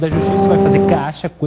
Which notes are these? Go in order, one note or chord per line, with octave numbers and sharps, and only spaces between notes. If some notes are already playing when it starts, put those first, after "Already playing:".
F2 G#2 D#3 G3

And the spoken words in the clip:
da Justiça vai fazer caixa com